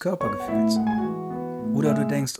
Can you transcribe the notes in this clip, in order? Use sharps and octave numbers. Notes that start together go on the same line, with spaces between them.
B3 C#5 C#6
F#5
A2 E4 E5
G#3 F#5
G#5
F#4 F#5
E3
B3
A2
G#3 E5 E6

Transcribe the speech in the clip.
Körpergefühls. Oder du denkst,